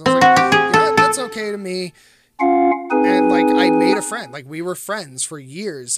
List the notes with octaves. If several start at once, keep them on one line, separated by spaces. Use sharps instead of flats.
C4
F#4
G4
G#4
A4
A4
C#4 F4 F5 F#5
C4 D#4 G#4 B4 G#5